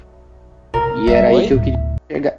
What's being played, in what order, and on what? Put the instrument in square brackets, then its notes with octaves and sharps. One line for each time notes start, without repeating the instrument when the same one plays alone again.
[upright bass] C3 [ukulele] A#4
[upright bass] G3 [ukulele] E5
[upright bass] D2 A2